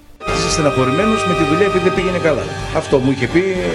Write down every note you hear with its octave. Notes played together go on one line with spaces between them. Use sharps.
G4 D#5